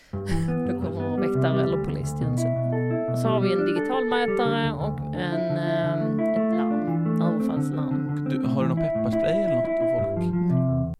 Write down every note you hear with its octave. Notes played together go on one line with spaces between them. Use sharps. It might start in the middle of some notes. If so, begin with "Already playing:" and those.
G2
E3
B3
G2
G2
B3
G3
C3
G3
D2
D2
D2
B2
E4
B2
A4
E4
B2
G3
G3
D4
A4
A4
A4
G3
D3
D2
D2
D2
D3
E4
D3
E4
D3
A3
E4
A3
F4
D4
E3
A3
D4
C4
D3
C4
D3
D3
C4
A2
E3
E4
A2
E4
E4
E4
E4
E4
G2
F3
F3
C3
E2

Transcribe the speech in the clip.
Då kommer väktare eller polis till undsättning. Och så har vi en digitalmätare och en, ett larm, överfallslarm. Du, har du någon pepparspray eller något om folk? Nej.